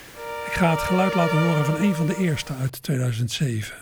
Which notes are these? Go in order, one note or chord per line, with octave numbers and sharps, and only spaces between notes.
A#4 D5